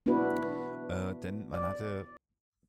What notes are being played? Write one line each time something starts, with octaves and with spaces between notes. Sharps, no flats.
B3 D4 E4 F#4 B4
D5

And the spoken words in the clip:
Äh, denn man hatte